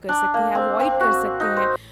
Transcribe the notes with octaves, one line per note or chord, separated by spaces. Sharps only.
D4
A#3
C4
C4
F#4
D#4
C5